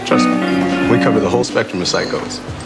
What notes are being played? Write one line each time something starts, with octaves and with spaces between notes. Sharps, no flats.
F#3 B3 D#4
F#3
C#4 F4
F#4
C#4 F4 F#4
F#3
F#3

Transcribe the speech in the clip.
Trust me. We cover the whole spectrum of psychos.